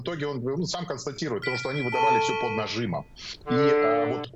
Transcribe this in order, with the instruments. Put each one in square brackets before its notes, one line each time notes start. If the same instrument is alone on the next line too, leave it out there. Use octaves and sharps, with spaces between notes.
[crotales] F6 B6 D7
[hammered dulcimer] A4 [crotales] C#6 D#7 G7
[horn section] D3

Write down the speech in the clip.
итоге он ну, сам констатирует то, что они выдавали все под нажимом. И а, вот